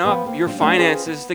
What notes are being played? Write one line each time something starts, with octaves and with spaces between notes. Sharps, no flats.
F3 B3 B4 G5
D#2 A#3 C4
F3 G3 C4 D4
F#3 A3 D4 D5 F5
C4 C#4 F4 G#4 B4 C5
B3